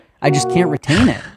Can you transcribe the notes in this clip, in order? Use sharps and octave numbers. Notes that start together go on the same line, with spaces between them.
B2 A#3 F#4